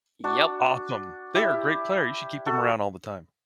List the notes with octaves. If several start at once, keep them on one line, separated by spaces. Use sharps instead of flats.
D4 F#4
E4 G4
F#4 A4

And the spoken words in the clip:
Yep. Awesome. They are a great player. You should keep them around all the time.